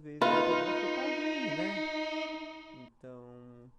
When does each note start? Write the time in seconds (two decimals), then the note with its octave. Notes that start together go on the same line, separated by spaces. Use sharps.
0.22 D#4 F4 B4